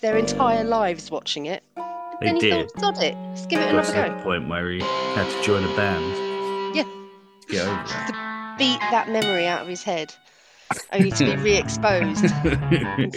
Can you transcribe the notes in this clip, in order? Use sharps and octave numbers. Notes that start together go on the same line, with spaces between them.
G1 A#3 D5
F4 G5 B5
A#4
F#3 G#4
G#3 D#4 C5 D5
G3 C5
E3 G3 C4
A3 C4
A3
A#2 C#4
F#4 D#5 G#5 C6
F#5
A2
C#3
D2
A2
A#2
G3
G#3
D3
C#2
C#3
G2